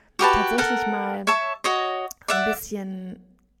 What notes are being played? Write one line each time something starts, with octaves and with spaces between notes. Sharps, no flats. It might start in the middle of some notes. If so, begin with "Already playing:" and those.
F#4 G4 B4 A5
A4 A#4 F#5 A#5
C#5 E5 A5 C#6
F#4 C#5 D#5
D5 E5 F#5